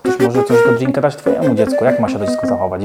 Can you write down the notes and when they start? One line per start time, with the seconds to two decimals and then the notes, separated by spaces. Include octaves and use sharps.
0.05 C4 F#4
0.20 C#4 G4
0.35 C4 G#4
0.50 B3 A#4
0.65 C4
0.85 C#4
1.26 C#4 B4
1.42 C5
1.47 C#4
1.57 C5
1.67 C4
1.72 D5
1.87 B3 D5
2.08 C4
2.18 D#5
2.28 B3
2.43 C4
2.48 B3